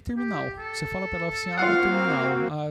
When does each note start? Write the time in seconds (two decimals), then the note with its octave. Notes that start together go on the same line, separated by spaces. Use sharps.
0.17 G4
0.58 A4
1.58 A#3 C4 F4 F#4 F5 F#5